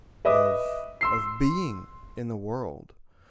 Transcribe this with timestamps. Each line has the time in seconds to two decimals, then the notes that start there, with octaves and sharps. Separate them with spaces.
0.25 B4 D#5 E5 D6 D#6
1.01 C6 E6 C7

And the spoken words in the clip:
of, of being in the world.